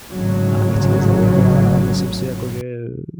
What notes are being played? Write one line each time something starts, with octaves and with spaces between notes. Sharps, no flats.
G#1 A2 C#3 F#3